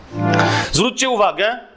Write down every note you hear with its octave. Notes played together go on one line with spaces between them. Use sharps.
A2 E3 G3 D4 F4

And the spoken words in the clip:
Zwróćcie uwagę,